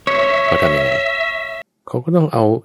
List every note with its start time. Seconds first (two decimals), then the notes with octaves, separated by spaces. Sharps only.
0.07 C#5 E5